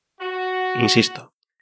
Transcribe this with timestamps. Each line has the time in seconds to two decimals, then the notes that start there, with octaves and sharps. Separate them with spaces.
0.20 F#4